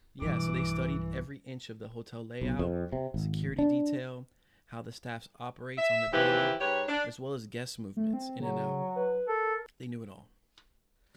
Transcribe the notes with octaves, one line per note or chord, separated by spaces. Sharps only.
B1 G2 E3 D6
B1
F2
C3
G#1
D4
E5
D#2 E3 F3 E4 G4 B4
G#2 G4 B4 C#5
D4
A3
C4
C#3 F#3
B4
A4 A#4